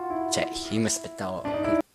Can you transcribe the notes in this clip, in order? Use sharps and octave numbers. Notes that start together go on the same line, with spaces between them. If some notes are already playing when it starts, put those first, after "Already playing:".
Already playing: F4 F#4
E4
D4
D#4
E4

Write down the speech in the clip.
Cioè, io mi aspettavo che